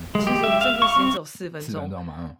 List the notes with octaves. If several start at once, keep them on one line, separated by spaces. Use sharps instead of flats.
G#3
G4
E5
F5
C#6
C4